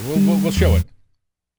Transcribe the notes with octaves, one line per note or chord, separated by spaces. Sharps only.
G3
E2